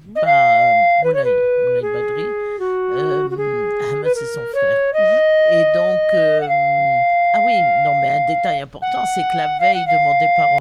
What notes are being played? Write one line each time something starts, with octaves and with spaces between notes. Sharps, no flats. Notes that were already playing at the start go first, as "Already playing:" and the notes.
D#5
F5
B4
C#5
B4
G#4
F#4
F#4
G#4
B4
A#4
C#5
D#5
F#5
F5
F#5
F5
F#5
F5